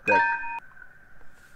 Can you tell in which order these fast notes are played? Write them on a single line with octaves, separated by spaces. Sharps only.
D#7 A#5 G6 A6